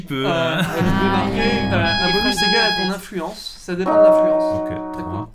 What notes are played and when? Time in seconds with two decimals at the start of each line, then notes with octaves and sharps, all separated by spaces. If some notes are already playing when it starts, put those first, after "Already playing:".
0.78 C2 G#2
1.38 G#5
1.81 G#5
2.36 G#5
3.86 F#3 D#4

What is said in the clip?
peu. Euh, hein. Peux Ah, marquer euh, il un est bonus fragile, égal à en ton fait. influence. Ça dépend de l'influence. Ok, Très 3. cool.